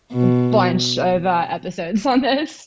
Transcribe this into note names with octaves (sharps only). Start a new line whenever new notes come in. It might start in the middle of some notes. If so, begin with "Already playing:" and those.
B2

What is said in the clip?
a bunch of uh, episodes on this.